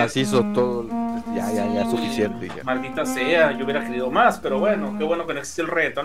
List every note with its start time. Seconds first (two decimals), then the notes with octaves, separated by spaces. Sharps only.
0.17 G#3
0.89 A#3
1.24 A#3
2.68 C4
3.04 C4
3.40 A#3
4.46 G#3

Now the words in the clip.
macizo todo. el- Ya, ya, ya, Sí, suficiente. ya. Maldita sea, yo hubiera querido más, pero bueno, qué bueno que no existió el reggaetón